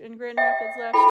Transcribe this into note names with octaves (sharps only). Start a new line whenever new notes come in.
E5 G5
F4 A4 G5 B5